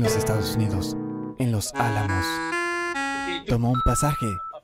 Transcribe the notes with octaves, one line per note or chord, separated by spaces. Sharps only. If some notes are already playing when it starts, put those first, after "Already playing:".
B2 D#3 A3
C#3
E3
F4
C#4
E6